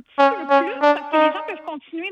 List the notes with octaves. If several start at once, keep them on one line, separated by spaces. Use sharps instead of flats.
C#4
C#4
D4
D#4